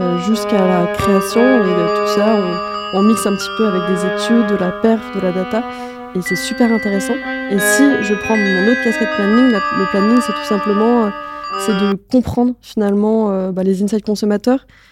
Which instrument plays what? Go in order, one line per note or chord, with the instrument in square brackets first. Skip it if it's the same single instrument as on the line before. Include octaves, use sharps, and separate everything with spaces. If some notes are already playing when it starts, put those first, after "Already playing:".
Already playing: [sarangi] B3 [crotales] D#6
[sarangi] G#3
[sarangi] G3 [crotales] D6
[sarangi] G#3
[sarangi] G#3 [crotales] D#6
[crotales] D6
D#6
D#6
D6
D#6
[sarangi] G3 [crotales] D6
[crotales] D#6
F6
[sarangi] G#3
B3
[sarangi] C4 [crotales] B6
[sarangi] C4
C4
[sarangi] G#3 [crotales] G#6
[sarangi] B3
[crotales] D#7
[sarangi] C4 [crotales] D#7
[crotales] B6
G#6
G6
[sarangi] D#4
[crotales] D#6
[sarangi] D4
[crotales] D#6
[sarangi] D4 [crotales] D6
[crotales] D6
D6
D#6
D6
[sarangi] G3 [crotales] D#6
[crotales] F6